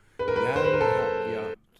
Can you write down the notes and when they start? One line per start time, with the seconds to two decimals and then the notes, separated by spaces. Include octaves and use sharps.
0.19 B4
0.28 A#4
0.36 B4
0.56 C5
0.64 B4
0.73 A#4
0.81 A4